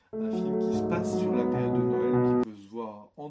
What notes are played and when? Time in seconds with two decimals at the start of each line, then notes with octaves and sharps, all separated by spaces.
0.13 A3
0.33 F#3
0.53 A3
0.73 G#2
0.93 G#2
1.13 F#3
1.33 B3
1.53 B2
1.73 B2
1.93 B3
2.13 B2